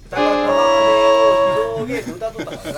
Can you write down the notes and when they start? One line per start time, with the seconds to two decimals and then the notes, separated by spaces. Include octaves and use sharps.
0.16 D4 G#4 C5
0.49 E4 C#5 A#5